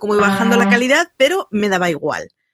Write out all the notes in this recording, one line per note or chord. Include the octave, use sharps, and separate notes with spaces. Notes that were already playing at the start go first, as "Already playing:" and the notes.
G3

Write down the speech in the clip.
cómo iba bajando la calidad, pero me daba igual